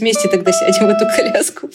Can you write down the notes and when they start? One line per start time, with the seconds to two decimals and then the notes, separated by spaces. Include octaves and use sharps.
0.15 D5
0.46 E5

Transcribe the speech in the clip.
вместе тогда сядем в эту коляску,